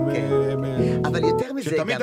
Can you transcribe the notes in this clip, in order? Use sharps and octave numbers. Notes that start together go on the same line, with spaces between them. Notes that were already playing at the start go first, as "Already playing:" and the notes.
Already playing: D#4 E4
G#4
E2 B2 F#3 A3
A4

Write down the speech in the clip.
מ- כן, מ- אבל יותר מזה שתמיד גם...